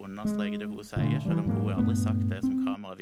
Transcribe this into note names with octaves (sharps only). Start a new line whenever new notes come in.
G#3
A#2 D3 A3
E3 G3
F2 G#2 F#3 A#3
G2 A#2 A3 B3
C4